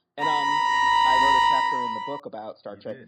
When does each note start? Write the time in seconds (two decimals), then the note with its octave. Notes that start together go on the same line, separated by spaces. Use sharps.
0.19 A#5 B5